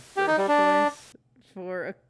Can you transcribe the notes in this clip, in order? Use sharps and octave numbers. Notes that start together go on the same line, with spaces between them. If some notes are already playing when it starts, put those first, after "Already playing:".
G4
D#4
G3
D4